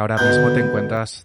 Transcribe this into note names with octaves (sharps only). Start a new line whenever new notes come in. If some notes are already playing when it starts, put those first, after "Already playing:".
G#1 B2 D3 D#4 B5 G6